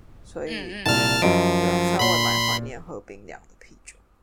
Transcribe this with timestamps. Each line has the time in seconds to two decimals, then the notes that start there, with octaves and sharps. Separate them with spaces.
0.86 C2 A#2 A5 F6
1.22 F#2 F3 D#5 D7
1.99 A#2 B5 C6